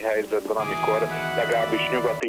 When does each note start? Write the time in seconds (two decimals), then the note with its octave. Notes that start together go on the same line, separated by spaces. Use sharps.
0.11 G3
0.59 D#2 E3 F#4 G#4 D#5 E5 D6
1.11 F#5 B5
1.60 D5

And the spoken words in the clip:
helyzetben, amikor legalábbis nyugati